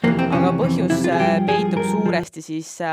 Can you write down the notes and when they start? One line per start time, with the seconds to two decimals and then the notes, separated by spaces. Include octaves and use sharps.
0.04 F2 C3 E3 A#3
0.19 C4
0.32 F2 C3 E3 C#4
0.61 F2 C3 E3
0.90 F2 C3 E3 E4
1.04 F4
1.12 G#4
1.19 G2 F3 G4
1.48 G2 F3 G#4
1.76 G2 F3 A#4
2.06 F3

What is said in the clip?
Aga põhjus äh, peitub suuresti siis